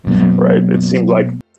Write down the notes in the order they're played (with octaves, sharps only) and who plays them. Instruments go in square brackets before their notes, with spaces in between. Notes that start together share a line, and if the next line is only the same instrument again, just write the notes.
[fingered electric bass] B2 F#3 A#3 B3